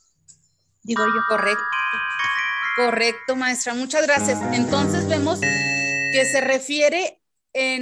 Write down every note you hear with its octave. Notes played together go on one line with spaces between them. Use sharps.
B5 D6 D#6 F6 G6 A#6
B5 G#6
C6 G6 D7 D#7 F#7
B5 C#6 G#6 A#6 C#7 G7
A#6 B6 D7
E6 F6 B6 C7
G#2 G#3
B2 F5 A#5
G2 D#3
C#3 A#6 B6 E7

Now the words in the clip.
digo yo. Correcto. Correcto, maestra. Muchas gracias. Entonces vemos que se refiere